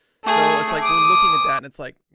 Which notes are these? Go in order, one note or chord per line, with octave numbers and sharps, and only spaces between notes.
A3 G#4
D6 D#6